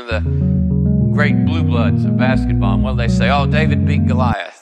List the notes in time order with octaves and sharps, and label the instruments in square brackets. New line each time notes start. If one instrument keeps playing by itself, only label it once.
[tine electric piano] E2
C#3
F#3
D#2
C#3
G#3
A#2
F#3
B3
F#2
D#3
A#3
A#2
G#3
B3
A#1
A#2
G#3
C#2
B2
F#3
D#2
C#3
G#3
F#2
D#3
A#3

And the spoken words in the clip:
of the great blue bloods of basketball. And what do they say? Oh, David beat Goliath.